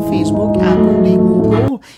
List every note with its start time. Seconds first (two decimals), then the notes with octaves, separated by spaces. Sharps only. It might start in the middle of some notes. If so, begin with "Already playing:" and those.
Already playing: E3 G#3
0.12 G#2
0.34 D#4
0.55 F#3
0.77 A3
0.97 F#3
1.19 A3
1.39 A2